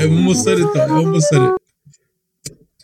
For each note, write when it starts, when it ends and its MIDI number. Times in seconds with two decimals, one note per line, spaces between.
0.16 0.27 60
0.32 0.41 59
0.45 0.57 69
0.60 0.76 68
0.76 0.87 75
0.88 1.01 63
1.03 1.19 67
1.21 1.30 74
1.34 1.55 66